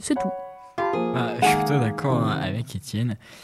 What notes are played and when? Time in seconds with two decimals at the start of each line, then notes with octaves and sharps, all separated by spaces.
0.16 C#5 F#5 B5
0.78 F4 G4 A5 B5
0.93 F3 A#3 G#4
1.42 D#3 G#3 A#3 G#4 F#5
2.08 C3 D#3